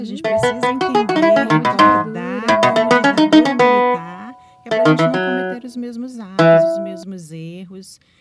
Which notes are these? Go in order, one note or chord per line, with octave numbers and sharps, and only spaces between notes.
A3
B3
B3
F#4
G#4
F#4
D#4
E4
C#4
D#3
B2
G#2
A2
B2
A3
B3
C#4
D#4
D#4
C#4
B3
A3
D#3
E3
F#3
E3